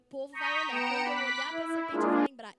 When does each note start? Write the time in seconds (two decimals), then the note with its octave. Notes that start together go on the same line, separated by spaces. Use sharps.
0.32 A#5 C#6 D#6 G6 B6
0.67 B3 G5 A#5 C#7 D7 E7
1.03 B5 D6 F#6 B6
1.48 E4
1.92 G#3 A#3 D4 F4 G#4